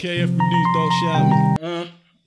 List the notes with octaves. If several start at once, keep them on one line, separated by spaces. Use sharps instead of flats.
C3 F3
A#5
A#5
C6
A#5
C3 D#3 G3 G5
A#5